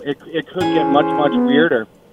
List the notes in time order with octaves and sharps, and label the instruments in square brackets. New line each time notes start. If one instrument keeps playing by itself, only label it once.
[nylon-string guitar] E3 B4 G#5 [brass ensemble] C#4 G#4 C5
[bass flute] B3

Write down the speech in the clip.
It it could get much much weirder.